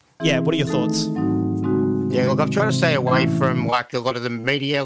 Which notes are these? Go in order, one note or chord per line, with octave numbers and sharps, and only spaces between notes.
E3 C4 E4 G#4
D#3 A3 D#4 A4
G#2 F#3 C4 D#4 F#4
C#3 G#3 C4 D#4 F#4
C3 D#3 G#3 C4
C3 E3 C4
A2 E3 A3 C#4 E4
C#3 A3